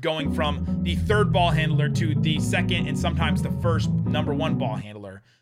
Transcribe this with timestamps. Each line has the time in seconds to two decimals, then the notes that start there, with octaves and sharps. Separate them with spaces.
0.19 C#4
0.25 E2 F#3 B3
0.46 E2 F#3
0.67 E2 F#3
0.88 F#1
1.10 B2 E3
1.31 B1
1.52 C#3 E3
1.73 C#3
1.85 A3
1.94 A2 F#3
2.15 B1 E3 A3
2.36 A2 F#3 B3
2.57 A1 F#3 B3
2.78 C#3 F#3 B3
3.00 E2
3.21 C#3 A3
3.30 F#3
3.38 E3
3.42 E1
3.47 F#3
3.63 A2 F#3
3.84 A2 E3
4.05 E1 F#3 B3
4.26 C#3 A3 C#4
4.48 B2 F#3 B3